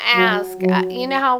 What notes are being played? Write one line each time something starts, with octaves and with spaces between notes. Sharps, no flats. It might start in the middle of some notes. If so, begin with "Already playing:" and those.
F#3
F#3